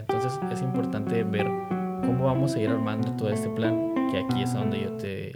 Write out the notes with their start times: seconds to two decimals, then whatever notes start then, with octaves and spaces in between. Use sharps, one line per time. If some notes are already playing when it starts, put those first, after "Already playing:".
0.09 G4
0.42 F#3
0.74 C4
1.07 F#3
1.39 G4
1.71 F#3
2.03 C4
2.35 E4
2.67 C4
2.99 B2
3.32 A3
3.64 E4
3.96 C4
4.29 B2
4.61 A3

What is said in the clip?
Entonces es importante ver cómo vamos a ir armando todo este plan, que aquí es a donde yo te,